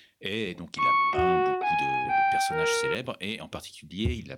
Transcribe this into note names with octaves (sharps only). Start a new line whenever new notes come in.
C#6
F#4
G#5
G5
A#4